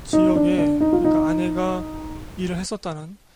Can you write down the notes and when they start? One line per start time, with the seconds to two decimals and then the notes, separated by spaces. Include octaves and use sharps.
0.13 D#4
0.35 D4
0.58 D4
0.80 D#4
0.93 F4
1.04 D#4